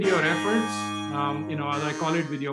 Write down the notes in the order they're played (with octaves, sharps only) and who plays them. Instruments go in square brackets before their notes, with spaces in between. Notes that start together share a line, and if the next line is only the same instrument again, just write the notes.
[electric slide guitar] G#2 D#4 [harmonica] A3 A#3 G4
[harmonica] G#5 D6
D#3